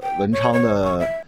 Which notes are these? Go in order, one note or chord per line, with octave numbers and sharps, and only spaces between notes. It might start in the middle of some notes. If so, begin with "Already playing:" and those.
G5
C#5
C#5
C#6
E5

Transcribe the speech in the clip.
文昌的